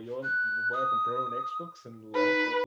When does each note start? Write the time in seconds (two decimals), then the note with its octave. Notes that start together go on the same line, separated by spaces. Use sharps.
0.23 F#6
0.73 D#6
2.15 D#4 B4